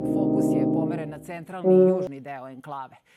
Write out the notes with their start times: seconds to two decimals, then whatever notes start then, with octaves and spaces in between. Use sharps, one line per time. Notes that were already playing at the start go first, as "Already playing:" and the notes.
Already playing: D2 C3 D#3
1.64 F#3